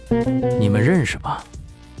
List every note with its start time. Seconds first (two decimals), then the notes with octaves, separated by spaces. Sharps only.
0.11 B2 A#3
0.26 B2 C4
0.42 B2 B3
0.58 B2
0.74 B2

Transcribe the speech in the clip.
你们认识吧？